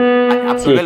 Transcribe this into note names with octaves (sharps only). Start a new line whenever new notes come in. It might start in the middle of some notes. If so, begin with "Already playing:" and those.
Already playing: B3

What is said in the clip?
Absorbe sí.